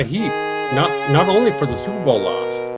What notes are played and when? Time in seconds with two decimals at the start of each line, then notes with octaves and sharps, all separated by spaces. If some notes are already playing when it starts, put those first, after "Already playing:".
0.18 D#3 G#4
0.67 C#3
1.16 C#3
1.64 B2
2.13 A#4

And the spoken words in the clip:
of heat, not not only for the Super Bowl loss,